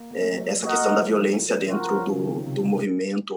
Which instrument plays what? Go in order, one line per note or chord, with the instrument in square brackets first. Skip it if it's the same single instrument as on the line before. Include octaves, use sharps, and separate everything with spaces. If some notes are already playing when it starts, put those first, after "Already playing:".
Already playing: [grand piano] A#3
A#3
A3
F#3
A3
[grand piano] A#3 [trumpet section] F#4 A#4 D#5 F#5
[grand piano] A3
F#3
F3
[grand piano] F3 [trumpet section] C4 F#4 A#4
[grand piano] F3
F#3
C#3
D#3
C3